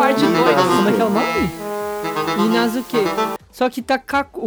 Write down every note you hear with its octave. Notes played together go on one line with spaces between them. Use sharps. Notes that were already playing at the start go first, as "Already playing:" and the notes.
Already playing: A3
G3
E3
F3
F#3
F3 A#3
E3
G#3
E3
D#3
E3
F3
F3
D#3 G3
E3
A3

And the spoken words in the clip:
par de doidos. Como é que é o nome? Inazuke. Só que tá Kako...